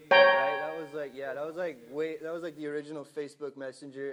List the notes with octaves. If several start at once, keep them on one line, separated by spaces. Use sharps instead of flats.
C#5 G5 A#5